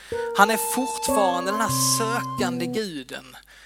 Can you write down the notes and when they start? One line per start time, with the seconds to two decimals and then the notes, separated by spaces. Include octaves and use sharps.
0.12 A#4 B4
0.36 A5
1.08 C4 C#5 D5
1.50 C6
1.69 C3
2.38 B3